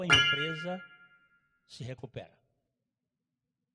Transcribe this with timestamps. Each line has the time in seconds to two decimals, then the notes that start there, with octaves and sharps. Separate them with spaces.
0.10 F6 G#6 C7 D7 F7 F#7